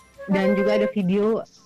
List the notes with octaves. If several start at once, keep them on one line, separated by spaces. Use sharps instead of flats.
C#5
D4
C5